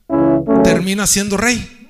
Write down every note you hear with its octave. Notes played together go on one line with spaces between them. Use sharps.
C#2 C#3 E3 C#4 E4
D#2 C#3 F#3 A3 C#4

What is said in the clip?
termina siendo rey.